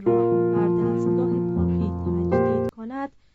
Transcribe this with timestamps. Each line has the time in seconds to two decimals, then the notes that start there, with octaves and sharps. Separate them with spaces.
0.06 A#2 F4 A#4
0.31 F3
0.56 F3
0.81 A#2
1.06 F3
1.31 F3
1.56 F2
1.81 F3
2.06 F3
2.32 A#2 G4 C5